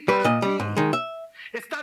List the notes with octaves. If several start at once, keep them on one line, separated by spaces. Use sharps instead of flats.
G3 B4
A#2 D#5
G3
G#2
D#3 G#3
E5